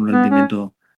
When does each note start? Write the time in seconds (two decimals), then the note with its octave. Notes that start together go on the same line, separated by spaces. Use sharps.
0.12 B3
0.30 C#4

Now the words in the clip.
un rendimiento